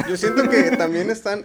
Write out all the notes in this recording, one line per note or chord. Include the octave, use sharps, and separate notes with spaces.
F4 F#4 B4 E6 G6 C7
B3 C4 D4 E4 C#5
G6 C#7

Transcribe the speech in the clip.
Yo siento que también están...